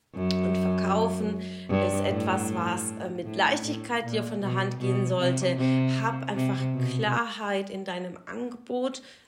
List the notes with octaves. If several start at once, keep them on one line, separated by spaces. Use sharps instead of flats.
F#2
G2
A2
A2
A2
A#2
B2
B2
C3
C3
C3
B2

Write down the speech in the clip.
Und verkaufen ist etwas, was äh, mit Leichtigkeit dir von der Hand gehen sollte. Hab einfach Klarheit in deinem Angebot